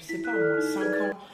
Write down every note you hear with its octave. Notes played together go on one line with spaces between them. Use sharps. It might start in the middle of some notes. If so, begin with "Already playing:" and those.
E4 B6
F#6
A4 D5
F6
D#4
G#4 B4 D5 G#6
A6